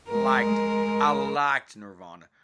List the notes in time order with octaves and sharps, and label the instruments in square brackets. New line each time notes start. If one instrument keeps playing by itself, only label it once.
[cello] G#3 A#4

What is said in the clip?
Liked them. I liked Nirvana.